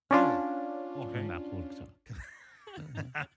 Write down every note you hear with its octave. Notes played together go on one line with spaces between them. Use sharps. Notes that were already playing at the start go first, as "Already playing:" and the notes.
C#4 D4 F4